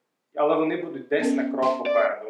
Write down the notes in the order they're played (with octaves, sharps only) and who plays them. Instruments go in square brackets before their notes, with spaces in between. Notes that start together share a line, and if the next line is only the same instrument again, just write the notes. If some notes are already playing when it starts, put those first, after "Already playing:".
[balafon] B3 C#4
E5 G5 C6
[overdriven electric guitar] D5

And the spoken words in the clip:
але вони будуть десь на крок попереду.